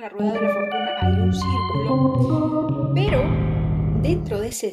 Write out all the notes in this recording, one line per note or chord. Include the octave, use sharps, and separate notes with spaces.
G#3
D5
F#5
F#2
C6
C#3
C4
B2
D#4
C#3
D#1 G#1 C3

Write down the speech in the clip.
la rueda de la fortuna hay un círculo, pero dentro de ese